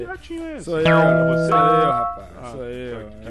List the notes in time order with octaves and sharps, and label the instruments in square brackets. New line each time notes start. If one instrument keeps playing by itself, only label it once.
[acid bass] E3 [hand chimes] D#5 F6
[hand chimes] F5 C#6 E6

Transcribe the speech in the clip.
Que ratinho é esse? Sou eu. É você? Sou eu, rapaz. Ah, sou eu.